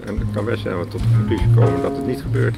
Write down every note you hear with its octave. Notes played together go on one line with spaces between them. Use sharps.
G#2
A#2
G#2
F2
A#2
C#3
A#2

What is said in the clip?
En het kan best zijn dat we tot de conclusie komen dat het niet gebeurd